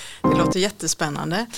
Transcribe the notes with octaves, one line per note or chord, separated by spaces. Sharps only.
C2 C3 D#3 G3 C4 C5 C6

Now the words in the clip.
det låter jättespännande.